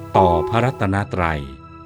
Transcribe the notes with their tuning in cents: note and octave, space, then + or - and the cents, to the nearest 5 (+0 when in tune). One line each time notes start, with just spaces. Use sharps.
F#4 +5 G#5 +40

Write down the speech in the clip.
ต่อพระรัตนตรัย